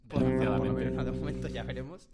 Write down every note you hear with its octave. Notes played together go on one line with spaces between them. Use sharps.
B1 C3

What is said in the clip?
Por, por lo Desgraciadamente. menos de momento ya veremos.